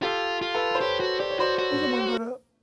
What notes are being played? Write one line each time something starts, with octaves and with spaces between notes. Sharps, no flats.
F4 G4 A4
F4
A4 B4
C5
G4 B4 C#5
F#4
G4 D5
C#5
F#4 C5 D5
F#4